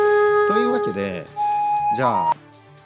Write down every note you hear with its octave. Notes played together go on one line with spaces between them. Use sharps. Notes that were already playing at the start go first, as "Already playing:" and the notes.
Already playing: G#4
G#5
B5
A#5